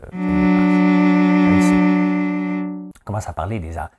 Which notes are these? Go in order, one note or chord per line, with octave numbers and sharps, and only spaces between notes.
F#3 D4